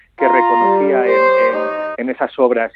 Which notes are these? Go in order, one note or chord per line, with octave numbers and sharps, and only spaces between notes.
F4 A#5
G3
G4 C5 C#5
D#4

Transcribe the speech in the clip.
que reconocía en, en, esas obras.